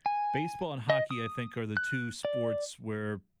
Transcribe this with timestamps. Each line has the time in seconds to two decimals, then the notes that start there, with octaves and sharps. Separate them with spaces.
0.06 G#5
0.90 D#5
1.11 D#6
1.77 F#6
2.25 D5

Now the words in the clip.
baseball and hockey, I think, are the two sports where